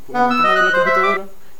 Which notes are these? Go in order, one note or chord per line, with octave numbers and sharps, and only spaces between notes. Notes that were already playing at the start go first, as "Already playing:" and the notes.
B3
E6
D#5
F#6
C5
E5
D6